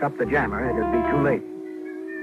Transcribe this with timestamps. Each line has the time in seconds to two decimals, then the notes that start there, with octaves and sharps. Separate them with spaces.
0.25 C#2 C#3 E3 A3 G4
0.65 F4
0.70 E4
0.82 F4
0.93 E4
1.05 E4
1.17 E3 A3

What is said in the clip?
up the jammer, it'd be too late.